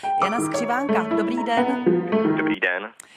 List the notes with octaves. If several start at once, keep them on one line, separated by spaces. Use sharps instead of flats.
G5
D6
D#3
C#5
A3
E4
A#5
B3
F3
A3
D#3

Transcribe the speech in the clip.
Jana Skřivánka. Dobrý den. Dobrý den.